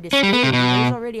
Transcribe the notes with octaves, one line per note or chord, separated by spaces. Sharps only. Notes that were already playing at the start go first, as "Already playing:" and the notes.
C#4
G3
B3
C3
B2